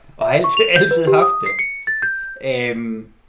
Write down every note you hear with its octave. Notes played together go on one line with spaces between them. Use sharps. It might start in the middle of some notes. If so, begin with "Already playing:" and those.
E5
C#6
F7
G6
B4
G4
D#6
C7
C#7
A6
G6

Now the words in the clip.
og har altid, altid haft det. Øhm,